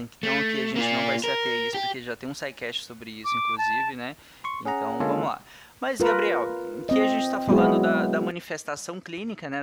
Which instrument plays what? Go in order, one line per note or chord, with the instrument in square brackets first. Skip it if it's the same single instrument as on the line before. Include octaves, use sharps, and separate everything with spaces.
[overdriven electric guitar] A3
A#3 F4
A#4
G4
[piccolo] D6
A5
[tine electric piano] C6 C#6
C#4 G#4 F#5 A#5
D3 G#3 A#3 C#4 F4 A4
[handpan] F4 A#4 B4
C4 D#5
F#3 G#3 B3 E4 F#4 G#4